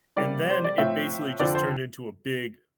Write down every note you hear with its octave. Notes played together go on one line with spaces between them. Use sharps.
C3 G3 A#3 D5
C5
D5
A2 F3 C4 E5
F2 D3 F3 C4 D5
C5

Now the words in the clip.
And then it basically just turned into a big